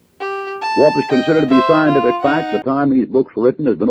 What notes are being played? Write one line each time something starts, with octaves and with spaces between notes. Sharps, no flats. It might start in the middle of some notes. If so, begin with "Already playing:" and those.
G4
A5
D#5 G5
C5 E5
F4
D#4 F#5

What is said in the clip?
What was considered to be scientific fact the time these books were written has been